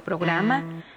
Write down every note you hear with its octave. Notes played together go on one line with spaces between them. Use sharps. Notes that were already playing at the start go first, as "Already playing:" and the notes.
E3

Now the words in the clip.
programa